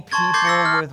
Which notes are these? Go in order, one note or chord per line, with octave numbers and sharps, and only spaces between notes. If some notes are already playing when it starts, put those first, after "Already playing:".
A5 C6 C#6 G#6 A6
C6 D6 G6 A6 C7
E6 A6 A#6 C7 C#7
F6